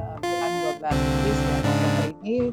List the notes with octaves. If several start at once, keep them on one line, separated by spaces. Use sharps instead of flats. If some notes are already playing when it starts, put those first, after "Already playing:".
F4
C2 D3 C4
G#2 C#3 D4